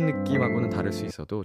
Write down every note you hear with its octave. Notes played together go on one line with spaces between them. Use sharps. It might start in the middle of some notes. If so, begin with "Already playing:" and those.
Already playing: C4 B6
G2
A3 B6
C7
F3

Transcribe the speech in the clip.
느낌하고는 다를 수 있어도